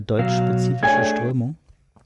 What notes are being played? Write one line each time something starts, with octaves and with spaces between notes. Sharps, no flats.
B2 F#3 F5
A3 D4 G#4 C#5 G#5 G#6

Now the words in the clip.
deutsch-spezifische Strömung.